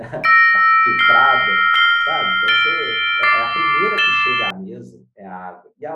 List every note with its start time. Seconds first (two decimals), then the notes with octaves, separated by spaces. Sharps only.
0.24 E6 A#6 D7
0.99 F6 C7 G7
1.74 F6 C7 G7
2.48 A6 D7 G7
3.23 D6 A6 C7
3.98 A6 E7 G7